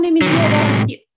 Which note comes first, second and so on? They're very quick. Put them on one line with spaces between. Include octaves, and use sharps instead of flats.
F#3 D#3 C3 A2 G#3